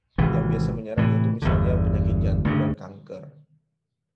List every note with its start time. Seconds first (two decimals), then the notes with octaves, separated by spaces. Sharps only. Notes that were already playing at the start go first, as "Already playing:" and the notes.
0.18 G#1 C3 E3
0.97 A2 C3 E3
1.42 G1 E2 G2 D3
2.45 D2 G2 C#3